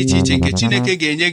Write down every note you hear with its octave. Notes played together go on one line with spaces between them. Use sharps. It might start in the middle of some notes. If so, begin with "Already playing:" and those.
Already playing: C3
F#2
F2
F2
F#2
A#2
B2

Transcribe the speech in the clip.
iche iche nke chineke ga-enye